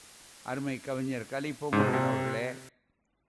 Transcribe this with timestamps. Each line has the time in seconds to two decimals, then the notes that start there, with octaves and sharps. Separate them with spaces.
1.73 G#2
1.80 C3
1.86 B2
1.93 C3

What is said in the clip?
அருமை கவிஞர் கலி பூங்குன்றன் அவர்களே